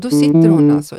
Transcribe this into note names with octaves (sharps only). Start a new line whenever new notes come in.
D3
E3
D3